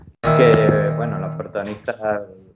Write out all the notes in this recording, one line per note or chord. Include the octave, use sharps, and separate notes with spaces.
A#2 D#3 E4